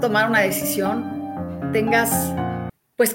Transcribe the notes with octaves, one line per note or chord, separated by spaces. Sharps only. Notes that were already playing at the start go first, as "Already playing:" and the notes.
Already playing: C#3 E3
C#3
D3 D#5
D#5
G2 D5
G2 G5
G2
F2
C#3
C#3 G#5
F2 G5
A#2 F#5